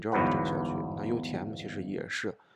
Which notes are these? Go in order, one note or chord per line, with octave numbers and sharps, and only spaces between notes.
G1 E2 G#2 F#3 B4 F#5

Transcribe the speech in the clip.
George 这个校区，那 UTM 其实也是